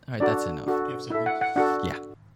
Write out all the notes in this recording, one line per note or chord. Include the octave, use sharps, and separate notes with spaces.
D4 F#4 A4 D5
D4 F#4 A4
E4 A4 E5
F#5
F#5
D4 F#4 A4 F#5